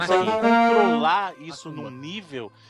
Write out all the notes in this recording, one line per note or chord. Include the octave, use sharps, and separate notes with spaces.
F#3
A3
A#3